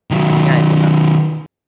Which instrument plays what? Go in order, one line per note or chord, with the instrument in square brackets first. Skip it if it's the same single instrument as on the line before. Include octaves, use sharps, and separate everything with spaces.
[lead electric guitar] D#3 F#3